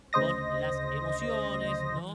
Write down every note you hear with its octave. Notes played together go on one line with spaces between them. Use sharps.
D2 C#3 C5 D#5 A#6